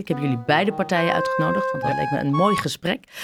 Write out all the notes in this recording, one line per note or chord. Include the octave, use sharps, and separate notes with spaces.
B3
A#2
D#3
C5
G#5
C#6